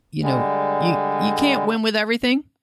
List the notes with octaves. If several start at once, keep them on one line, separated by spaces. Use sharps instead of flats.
D3 G3 G#3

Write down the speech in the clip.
You know, you, you can't win with everything.